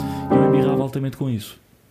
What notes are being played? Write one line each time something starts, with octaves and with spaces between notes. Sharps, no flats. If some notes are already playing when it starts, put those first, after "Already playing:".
Already playing: F2 C#3 G#3
D#3 G3 C4 D#4 G4